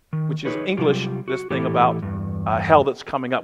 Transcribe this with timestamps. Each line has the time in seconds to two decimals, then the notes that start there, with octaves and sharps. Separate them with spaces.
0.13 D#3
0.45 D#4 G#4 B4 C#5
0.77 C3 F#3 G3 F4 G4
1.28 F#4
1.50 A2 E3 E4 G4 A4
2.02 E2 G2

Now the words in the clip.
which is English, this thing about uh, hell that's coming up.